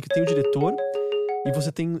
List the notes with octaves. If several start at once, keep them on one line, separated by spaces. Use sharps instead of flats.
C#5
G#4
G#4
F#5
C#5
G#4
G#4
F#5
C#5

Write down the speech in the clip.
que tem o diretor e você tem.